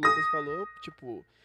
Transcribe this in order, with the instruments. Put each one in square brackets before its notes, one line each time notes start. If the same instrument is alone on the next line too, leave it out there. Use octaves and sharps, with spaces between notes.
[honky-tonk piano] D#6 A#6